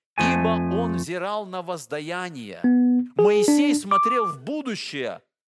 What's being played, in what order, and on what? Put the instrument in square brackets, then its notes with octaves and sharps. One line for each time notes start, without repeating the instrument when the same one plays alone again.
[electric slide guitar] F2 A#2 F3 A3 G#5
[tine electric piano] B3
G#4
D4
D6